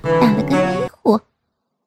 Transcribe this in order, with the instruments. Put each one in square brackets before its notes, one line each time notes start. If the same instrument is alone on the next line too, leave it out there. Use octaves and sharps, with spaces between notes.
[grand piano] D3 [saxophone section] E3
[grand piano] F#3 C#4
[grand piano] B2 [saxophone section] F#3